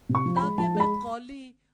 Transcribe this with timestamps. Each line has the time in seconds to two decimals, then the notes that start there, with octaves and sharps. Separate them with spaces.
0.09 C3
0.15 C#6
0.26 F3
0.37 B5
0.42 G#3
0.58 F3 A5
0.75 G#3
0.80 B5